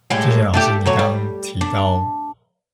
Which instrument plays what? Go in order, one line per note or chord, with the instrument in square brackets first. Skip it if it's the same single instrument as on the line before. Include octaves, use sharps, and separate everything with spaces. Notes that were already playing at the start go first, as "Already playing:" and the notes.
[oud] A2 G3 G#3
A3 D4 G4
D2 F#3 C#5
G3
D4